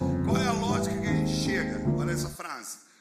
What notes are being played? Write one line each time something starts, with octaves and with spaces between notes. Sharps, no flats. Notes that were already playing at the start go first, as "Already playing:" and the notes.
Already playing: G1 F2 C#3
A1 G2 E3 G3
A1 G2 E3 G3
D#2 D#3 G#3 C4
D#2 D#3 G#3 C4
D2 D3 F3 A#3